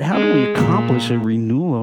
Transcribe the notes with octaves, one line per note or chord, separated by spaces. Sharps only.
G#3
A#2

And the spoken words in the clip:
how do we accomplish a renewal